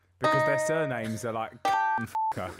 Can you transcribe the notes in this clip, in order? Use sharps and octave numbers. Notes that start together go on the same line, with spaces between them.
D#4
G4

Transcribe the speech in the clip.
Because their surnames are like and fucker.